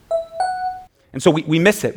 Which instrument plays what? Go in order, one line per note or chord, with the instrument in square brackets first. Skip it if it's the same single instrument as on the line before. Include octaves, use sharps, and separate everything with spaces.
[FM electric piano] E5
F#5